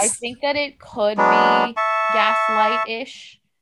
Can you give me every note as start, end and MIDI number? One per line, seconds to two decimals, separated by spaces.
1.18 1.65 54
1.18 1.65 56
1.18 1.65 59
1.18 1.65 62
1.77 2.83 76
1.77 2.83 81
1.77 2.83 85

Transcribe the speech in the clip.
I think that it could be gaslight ish